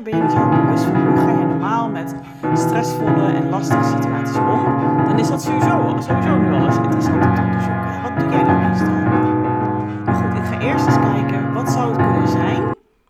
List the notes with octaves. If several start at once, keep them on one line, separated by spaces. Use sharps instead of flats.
E3
B2 D#3
A#2 C#3
C#3 E3
C#3 E3
D#3 F#3
C#3 E3
B2 D#3
C#3 E3
B2 D#3
E3
B2 D#3
D#3
C#3 E3
D#3
A#2 C#3
G#2 B2
A#2 C#3
B2 D#3
C#3 E3
C#3 E3
G#2 B2
A#2 C#3
F#2 A#2
D#3 F#3
C#3 E3
A#2 C#3
G#2
F#2
B2
F#2 A#2
F#2
C#3 E3
B2 D#3
F#2 A#2
F#2
G#2
A#2
G#2 B2
G#2 B2
G#2
F#2 A#2
C#3
G#2 B2
A#2 C#3
A#2 C#3
B2
F#2 A#2
G#2 B2